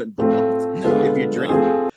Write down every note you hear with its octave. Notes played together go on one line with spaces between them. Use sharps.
A2 F3 A3 C4
D3 G#3 B3 F4 A4
F3 A3 C4 G#4